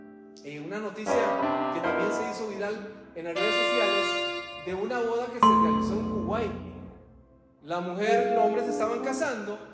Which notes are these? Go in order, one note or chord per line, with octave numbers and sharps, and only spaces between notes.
G2 C#4 G4 D#5
C3 D4 B5
B2 E4 A#4 C5
F4 D5
F1 B1 A3 C6
G3 G#4 F5
D4
C4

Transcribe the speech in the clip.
eh, una noticia que también se hizo viral en las redes sociales de una boda que se realizó en Kuwait. la mujer, los hombres estaban casando